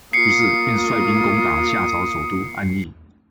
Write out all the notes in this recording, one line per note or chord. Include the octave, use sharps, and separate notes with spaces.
A#3 F4 D#6 C7 C#7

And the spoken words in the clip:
于是便率兵攻打夏朝首都安邑。